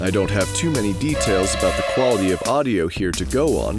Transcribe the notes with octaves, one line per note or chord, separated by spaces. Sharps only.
B4
C#5 D5 E5 F5 C6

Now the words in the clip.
I don't have too many details about the quality of audio here to go on,